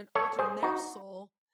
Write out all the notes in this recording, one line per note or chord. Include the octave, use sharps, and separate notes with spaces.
A4 C#5
G#4 C5
D#4 F#4